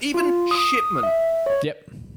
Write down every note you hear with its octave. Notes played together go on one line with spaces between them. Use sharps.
F4
D#6
E5
C#5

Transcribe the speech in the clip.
Even Shipment Yep.